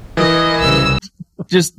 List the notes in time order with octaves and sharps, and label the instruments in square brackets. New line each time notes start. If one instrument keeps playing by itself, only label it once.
[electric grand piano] E3 A#4 [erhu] D#5
[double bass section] C2 C#3 [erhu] E6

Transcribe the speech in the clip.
just,